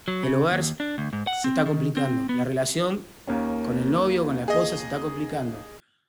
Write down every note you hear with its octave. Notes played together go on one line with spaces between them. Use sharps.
F#3
C#3
D#2
D4
D2
G#2
F#5
C4
D#3
C4
B3
D#2 A#3 C#4
G#4 D#5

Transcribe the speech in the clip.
el hogar se está complicando, la relación con el novio, con la esposa se está complicando,